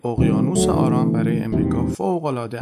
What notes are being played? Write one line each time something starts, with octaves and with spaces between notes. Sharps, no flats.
C3 D#3 G3 C4
D2 F#3 A3
A1 A2 D3 E3
A#1 E2 G#2 C3